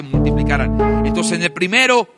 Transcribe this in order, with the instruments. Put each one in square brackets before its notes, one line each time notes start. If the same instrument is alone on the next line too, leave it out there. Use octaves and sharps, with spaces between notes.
[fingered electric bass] A1 [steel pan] D3 [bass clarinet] A3
[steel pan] G#4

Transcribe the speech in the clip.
multiplicaran. Entonces, en el primero,